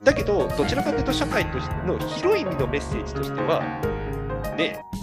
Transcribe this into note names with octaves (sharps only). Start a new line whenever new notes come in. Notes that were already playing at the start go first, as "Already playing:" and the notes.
Already playing: G#2
D#5
A#3 C#5
D#5
F3 C#5
D#5
G#2 F5
F#5
G#2
A#4
D#3
F2
F#1
F#1
D#3 C5
D#5
F2 D#5
D#5
F#1 C#5
F#1
G#3
C#3
D#2 C5
D#2
G#3 A#4
C#3
D#2 C5
D#5
D#2
D#5